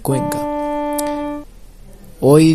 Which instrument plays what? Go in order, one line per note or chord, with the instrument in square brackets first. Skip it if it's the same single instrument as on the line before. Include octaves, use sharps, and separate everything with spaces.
[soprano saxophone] D4
D4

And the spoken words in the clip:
Cuenca. Hoy